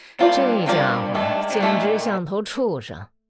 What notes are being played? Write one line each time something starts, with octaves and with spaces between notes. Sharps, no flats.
A2 C4 F4 A#4 D5
G2
F2
G2 C4 F4 A#4 D5
D#3 A3 D4
C3
A#2 D#3 A3 D4